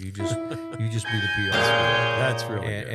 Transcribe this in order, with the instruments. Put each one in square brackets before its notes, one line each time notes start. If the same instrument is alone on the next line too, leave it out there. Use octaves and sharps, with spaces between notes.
[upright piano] E4
[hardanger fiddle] G#5 [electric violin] G6 [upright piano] G#6 A#6 C#7
[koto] A#2 A#3 F5 [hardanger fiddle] G#3 C#5 [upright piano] G4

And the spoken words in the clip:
You just, you just be the PR That's guy. good. That's really And, good.